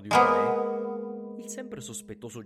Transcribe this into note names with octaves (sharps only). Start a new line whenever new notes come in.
G#3 A#3 B3